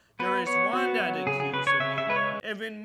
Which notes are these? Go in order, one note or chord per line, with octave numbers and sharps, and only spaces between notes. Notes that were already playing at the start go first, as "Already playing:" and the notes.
B3 B4
B3 C#5
B3 F#4
F#3
C#3 G#4
G#4
C#3 B4
C#5
C#3 E5
E5
G#3 B4
C#5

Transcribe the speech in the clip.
There is one that accuse of you, even